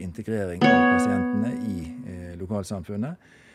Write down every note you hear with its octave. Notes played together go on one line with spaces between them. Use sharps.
B3 C#5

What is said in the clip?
integrering av pasientene i eh, lokalsamfunnet.